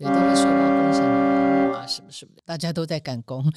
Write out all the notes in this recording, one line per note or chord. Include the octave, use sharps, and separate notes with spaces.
G3 C#4 G4 F5